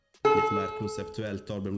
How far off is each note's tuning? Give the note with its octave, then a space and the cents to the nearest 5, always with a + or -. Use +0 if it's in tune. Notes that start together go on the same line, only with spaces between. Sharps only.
A4 -35